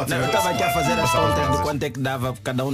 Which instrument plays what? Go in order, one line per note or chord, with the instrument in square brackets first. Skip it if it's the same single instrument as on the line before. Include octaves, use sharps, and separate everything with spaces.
[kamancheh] E5 [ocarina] G5
[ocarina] A5
[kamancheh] F5
[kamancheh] E5 [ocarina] A5
[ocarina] B5
[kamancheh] D5 [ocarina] A5
[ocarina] A5
A5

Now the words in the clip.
Não, eu estava aqui a fazer as contas de quanto é que dava cada um